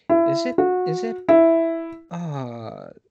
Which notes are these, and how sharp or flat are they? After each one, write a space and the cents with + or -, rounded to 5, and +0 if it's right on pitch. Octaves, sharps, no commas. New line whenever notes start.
E4 +25
F#4 -25
E4 +0